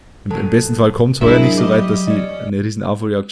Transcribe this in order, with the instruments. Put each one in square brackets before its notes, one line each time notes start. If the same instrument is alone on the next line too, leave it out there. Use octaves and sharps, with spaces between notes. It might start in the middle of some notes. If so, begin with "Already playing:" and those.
[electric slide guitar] A#2 F#3 [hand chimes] A4 A5
[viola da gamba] G#2 E4 G#4 [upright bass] F#3 [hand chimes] D4 A#4 [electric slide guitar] F#4 E5
[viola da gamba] G3 D#5 [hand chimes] D6
[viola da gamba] C#4 [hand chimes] D5 D#5